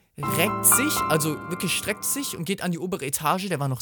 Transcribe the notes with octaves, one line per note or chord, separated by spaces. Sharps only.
A2 G3 C6 E6
C6 E6
D6 F6
C6 E6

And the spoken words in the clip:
reckt sich, also wirklich streckt sich und geht an die obere Etage, der war noch